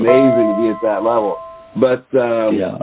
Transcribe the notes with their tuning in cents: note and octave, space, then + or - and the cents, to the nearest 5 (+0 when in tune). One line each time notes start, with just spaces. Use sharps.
E5 +0 C6 -10